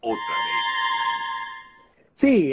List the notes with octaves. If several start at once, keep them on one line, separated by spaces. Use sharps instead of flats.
A#5 C6 G#6 A6